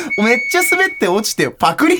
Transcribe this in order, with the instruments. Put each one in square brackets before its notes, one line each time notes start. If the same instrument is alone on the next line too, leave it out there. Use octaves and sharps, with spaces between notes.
[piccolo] C#7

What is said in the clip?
めっちゃ滑って落ちてパクリ？